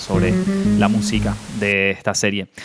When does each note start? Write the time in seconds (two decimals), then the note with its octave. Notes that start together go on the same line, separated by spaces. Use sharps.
0.14 G#1 G#2 F3
0.30 F#3
0.47 G3
0.64 G#1 G#2 G#3
1.15 G#1 G#2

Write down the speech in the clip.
sobre la música de esta serie.